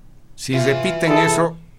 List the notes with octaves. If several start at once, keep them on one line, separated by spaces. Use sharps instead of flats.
F4 B4 E5
E4 G#4 A4 A5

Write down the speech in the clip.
Si repiten eso,